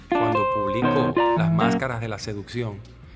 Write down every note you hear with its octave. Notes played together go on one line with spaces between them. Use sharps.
D4 F4
C5
B2 D#3 C5 C#5
F4 D5 A#5
E3
F#2 A#3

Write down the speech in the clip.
cuando publico Las Máscaras de la Seducción,